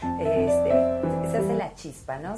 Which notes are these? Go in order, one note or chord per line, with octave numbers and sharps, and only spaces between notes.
F2 A5
E5
F2
D5
C4 E5
E3
G3